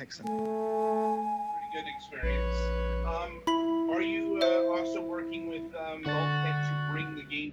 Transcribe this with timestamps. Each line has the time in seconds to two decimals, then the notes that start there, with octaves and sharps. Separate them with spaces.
0.24 A3 G#5
2.22 A#1 B4 C#5
3.47 E4 B5 B6 F#7
4.41 C5 E5
6.06 D3 D4 F#4 A6